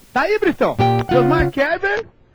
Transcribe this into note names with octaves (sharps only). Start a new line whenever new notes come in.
A#2 G4 A4 G5
C#3 F4 F#5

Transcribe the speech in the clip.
Tá aí, Britão. Josmar Kerber,